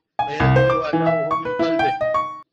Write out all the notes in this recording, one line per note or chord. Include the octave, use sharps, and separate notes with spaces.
G#5
C2
C5
D6
E3
E5
C#6
B4
E4
G5
D#5
C#6